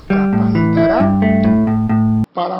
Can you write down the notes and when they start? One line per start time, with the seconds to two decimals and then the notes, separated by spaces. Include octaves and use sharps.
0.10 G3
0.33 A2
0.55 E3
0.77 E4
1.00 G2
1.22 A3
1.44 A2
1.67 A2
1.89 A2